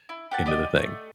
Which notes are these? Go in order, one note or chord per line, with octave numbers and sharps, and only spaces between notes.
E4
G4 F#5 A5
G4 D5 D#5
A3